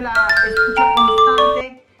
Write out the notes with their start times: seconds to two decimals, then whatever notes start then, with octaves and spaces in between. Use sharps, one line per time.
0.15 E5 F6
0.29 A6
0.37 G6
0.47 A4
0.57 F6
0.77 G5 A#5
0.97 D6
1.08 A4
1.18 D6
1.38 D5 C#6